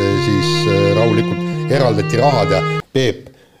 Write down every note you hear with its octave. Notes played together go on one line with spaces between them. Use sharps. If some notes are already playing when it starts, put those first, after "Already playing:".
Already playing: F4
C#3
D#3
E3
F3
F3
D#3
F#4
G4
G#4